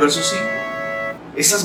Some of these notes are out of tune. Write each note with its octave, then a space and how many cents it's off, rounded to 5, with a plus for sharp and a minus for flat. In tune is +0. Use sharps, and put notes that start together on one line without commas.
C#5 +0 E5 +0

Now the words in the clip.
verso 5. Esas